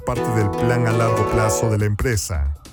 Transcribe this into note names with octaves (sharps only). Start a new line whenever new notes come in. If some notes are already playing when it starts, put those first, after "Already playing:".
Already playing: B4
E3 B3 F#4 A4
E3 B3
B2 A3 D5
C#5
B4
A4 C#5
B2 A3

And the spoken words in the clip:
parte del plan a largo plazo de la empresa.